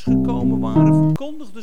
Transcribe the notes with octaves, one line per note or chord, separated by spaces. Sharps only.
C2
C2
D#3 D#4